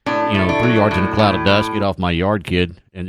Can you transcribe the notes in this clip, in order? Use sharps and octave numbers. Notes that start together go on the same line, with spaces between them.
A2 D4
A3
D4
F#3
A2
A2
A2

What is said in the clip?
you know, three yards in a cloud of dust, get off my yard, kid, and